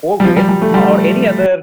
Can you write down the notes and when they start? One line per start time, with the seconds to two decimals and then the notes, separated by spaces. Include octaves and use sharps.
0.20 G3
0.24 F3
0.37 G3
0.49 G3
0.62 A3
0.74 G3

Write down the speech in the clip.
COVID uh, or any other